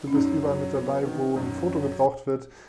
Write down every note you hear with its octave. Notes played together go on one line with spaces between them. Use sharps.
C#4
F#2 D#4
F#3
B3
D#3
F#2
F#3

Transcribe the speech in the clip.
Du bist überall mit dabei, wo ein Foto gebraucht wird.